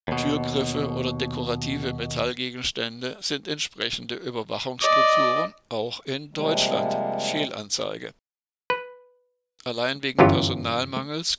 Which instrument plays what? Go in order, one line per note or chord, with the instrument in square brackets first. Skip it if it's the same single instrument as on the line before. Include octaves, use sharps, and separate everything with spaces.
[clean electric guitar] D#2 B2
[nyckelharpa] D5 D#5
[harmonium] C3 F3 G3 G#3 A#3
[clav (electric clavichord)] B4
G1 F#2 E3 F#3 F4 G4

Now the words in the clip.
Türgriffe oder dekorative Metallgegenstände sind entsprechende Überwachungsstrukturen auch in Deutschland Fehlanzeige. Allein wegen Personalmangels